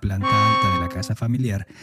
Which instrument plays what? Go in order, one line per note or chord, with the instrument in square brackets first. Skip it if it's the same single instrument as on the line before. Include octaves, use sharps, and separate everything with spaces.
[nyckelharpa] C4 C#6